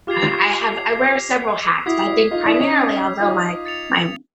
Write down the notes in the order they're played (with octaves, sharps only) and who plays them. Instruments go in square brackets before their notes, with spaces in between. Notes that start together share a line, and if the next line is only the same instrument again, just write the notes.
[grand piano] F4 G4 [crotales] D6 F6 G#6 C7 F7
[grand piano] E4 F#4 [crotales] D#6 G#6 B6
[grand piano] D#4 F4
D4 E4
C#4 D#4
D#4 F4
[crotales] A6 C#7 F7